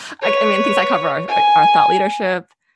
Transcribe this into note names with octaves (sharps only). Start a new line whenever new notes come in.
B4 C#5
G#5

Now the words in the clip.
I, I, mean, things I cover are, are thought leadership,